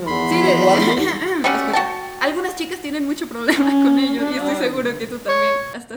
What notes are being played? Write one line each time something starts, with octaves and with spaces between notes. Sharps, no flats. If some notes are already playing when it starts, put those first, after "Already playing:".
E2 B5 C6
G3 A3 C#4 F#4
F#4 G5 A5
C#4
D4
C#5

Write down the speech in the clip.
Sí, de-. Escucha, algunas chicas tienen mucho problema con ello y estoy Ay, seguro que tú también, hasta